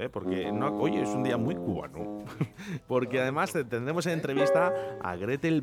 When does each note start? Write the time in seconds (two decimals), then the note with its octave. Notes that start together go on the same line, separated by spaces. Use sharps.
0.24 F#2
0.44 G#2
1.34 F2
1.99 G#2
4.36 G4 C#5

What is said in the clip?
¿eh? porque no, hoy es un día muy cubano. porque además te- tendremos en entrevista a Gretel